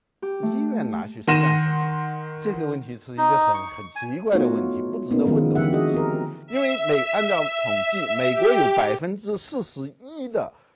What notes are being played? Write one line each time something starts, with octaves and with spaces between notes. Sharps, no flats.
G4
A3
D#3 F#5 C6 A#6 D#7 E7
D#4
C#6
G#5
A3 B3 D#4 F4 F#4 C#5
A#3 B3 C#4 D#4
D#3 F3 G#3 B3 C#4
D3 E3 F3 G4 E5 F#5
F#4 G#4 D#5
C4 A#4
E5
G4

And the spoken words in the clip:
医院拿去是干什么的？这个问题是一个很很奇怪的问题，不值得问的问题。因为美按照统计，美国有百分之四十一的